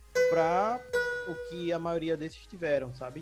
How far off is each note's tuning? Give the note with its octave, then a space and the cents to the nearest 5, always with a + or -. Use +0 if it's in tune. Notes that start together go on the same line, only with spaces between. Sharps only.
B4 +25
B4 -25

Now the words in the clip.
para o que a maioria desses tiveram, sabe?